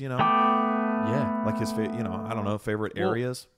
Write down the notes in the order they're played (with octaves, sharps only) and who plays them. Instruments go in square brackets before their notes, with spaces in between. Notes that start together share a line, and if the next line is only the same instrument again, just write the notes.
[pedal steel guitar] A3 B3 G5 D6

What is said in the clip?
You know, yeah like his, fa- you know, I don't know, favorite Well, areas.